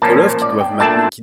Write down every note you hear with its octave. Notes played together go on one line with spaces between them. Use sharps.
A#2 F3 A#3 C#4 A5
D5
G5
A#2 A3 D4 A5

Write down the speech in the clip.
Call of qui doivent maintenir, qui